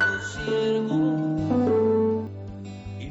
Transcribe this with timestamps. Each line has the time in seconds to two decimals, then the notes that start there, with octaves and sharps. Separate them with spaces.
0.01 F#6
0.47 A3
0.91 D#3
1.50 B3
1.67 A3